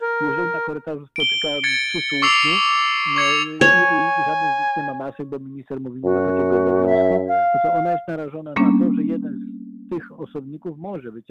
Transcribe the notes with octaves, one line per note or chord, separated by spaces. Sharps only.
A#4
D7 G7
G#6 A6 C#7
C#6 D6 E6 C7 C#7 F7
C#6 G#6 C#7 F7
C#5 G#5
F#2 F#4
E5
F5
G3 A#3 B3 C#4 D4